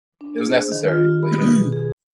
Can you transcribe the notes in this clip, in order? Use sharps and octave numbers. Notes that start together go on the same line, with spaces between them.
D4
G#4
C5
D#3
F4
G4
B5
B2
G#4
G#4